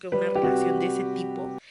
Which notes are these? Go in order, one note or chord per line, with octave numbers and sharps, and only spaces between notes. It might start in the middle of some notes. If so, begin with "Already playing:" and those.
G3 B4
G4
C3 F#4